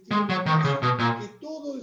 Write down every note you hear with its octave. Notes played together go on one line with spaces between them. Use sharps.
G#3
F#3
D#3
C#3
B2
A#2